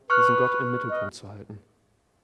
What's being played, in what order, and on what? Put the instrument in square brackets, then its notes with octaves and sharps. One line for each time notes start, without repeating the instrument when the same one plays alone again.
[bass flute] B4 [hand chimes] C#6 F6 F#6
[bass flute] D#5